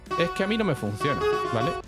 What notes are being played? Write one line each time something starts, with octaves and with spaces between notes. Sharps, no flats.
F#4
F#4
G#4
F#4
F4
F#4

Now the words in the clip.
es que a mí no me funciona, ¿vale?